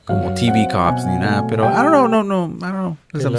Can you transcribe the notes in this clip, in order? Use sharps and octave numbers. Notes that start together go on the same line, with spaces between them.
F#3 F5
C4 F#5
B2 G#5
A3
G3 G5